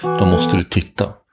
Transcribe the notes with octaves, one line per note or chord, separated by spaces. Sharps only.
E3 F#4
A3
B3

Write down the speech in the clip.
Då måste du titta